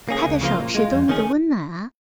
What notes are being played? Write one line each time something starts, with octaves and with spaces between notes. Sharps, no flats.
A#3 C#4 G#4
C#2
C#3 F3 A#3 F4
A#2
G#3 F4
F2
D#3 C#4 G#4